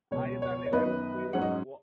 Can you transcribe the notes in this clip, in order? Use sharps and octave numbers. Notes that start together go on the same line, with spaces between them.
C#2 B2 G#3 C#5
C#5
C#5
F#2 D#3 B3 B4 D#5
G#2 F#3 C#4 F#5
D#5